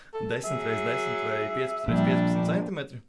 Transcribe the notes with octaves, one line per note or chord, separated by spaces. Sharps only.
A4
F#3 G#4 E5
A#2 F3 G3 D4